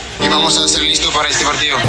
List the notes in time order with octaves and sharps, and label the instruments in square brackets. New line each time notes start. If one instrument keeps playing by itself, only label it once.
[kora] D#3 G3 D4 D#4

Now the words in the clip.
y vamos a ser listos para este partido.